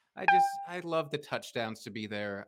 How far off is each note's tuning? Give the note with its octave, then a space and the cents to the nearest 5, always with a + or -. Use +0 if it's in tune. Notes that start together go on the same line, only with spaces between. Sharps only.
G5 +20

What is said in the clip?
I just I love the touchdowns to be there.